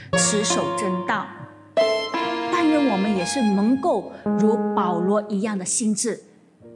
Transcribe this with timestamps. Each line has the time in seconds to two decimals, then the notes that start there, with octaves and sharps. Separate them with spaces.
0.13 F3 A#3 C#5
0.50 F4
1.77 A4 E5 C6
2.14 A#3 E4 F4
3.17 G#5
4.26 G#3